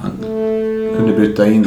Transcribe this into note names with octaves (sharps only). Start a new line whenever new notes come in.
A3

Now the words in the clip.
Han, Kunde bryta in